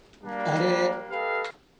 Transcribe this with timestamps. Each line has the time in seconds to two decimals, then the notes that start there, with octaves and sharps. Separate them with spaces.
0.23 G3 A#3 D4
1.10 G4 A4 B4 D#5 F5